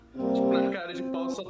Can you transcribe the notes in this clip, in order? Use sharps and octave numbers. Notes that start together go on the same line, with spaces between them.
C3 G3 A#3 C4
C4